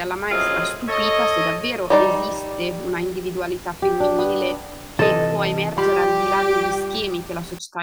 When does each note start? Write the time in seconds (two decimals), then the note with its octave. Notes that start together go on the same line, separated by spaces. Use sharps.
0.31 F#2 A2 C4 F4 G#4 D#5
0.89 A4 C#5 D#5
1.90 G3 D#4 D5
3.82 G4
4.00 D4
4.19 B3
4.99 C3 E3 F4 A4 D#5
5.78 G3 F4 G4 B5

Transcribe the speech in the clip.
alla maestra stupita se davvero esiste una individualità femminile che può emergere al di là degli schemi che la società